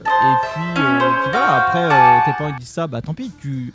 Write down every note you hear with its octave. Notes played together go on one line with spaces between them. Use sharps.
C5 D#5 A5
E5
C#4
C5
F#4 F5 G5
F#5 G#5 A5 D6